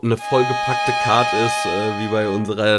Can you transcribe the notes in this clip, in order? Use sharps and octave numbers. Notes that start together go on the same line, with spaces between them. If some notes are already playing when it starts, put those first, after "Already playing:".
D#5 G#5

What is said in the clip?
eine vollgepackte Card ist, äh, wie bei unserer